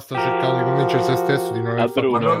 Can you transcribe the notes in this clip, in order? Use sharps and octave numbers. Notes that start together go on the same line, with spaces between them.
F3 F#4 G4 A#4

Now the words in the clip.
sta cercando di convincere se stesso di non aver fatto Ma non